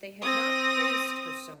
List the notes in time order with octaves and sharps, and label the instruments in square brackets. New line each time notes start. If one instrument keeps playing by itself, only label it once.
[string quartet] C4 D#6 A#6